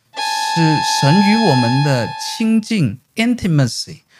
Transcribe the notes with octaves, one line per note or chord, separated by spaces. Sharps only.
G#5 A5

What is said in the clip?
是神与我们的亲近 （intimacy）。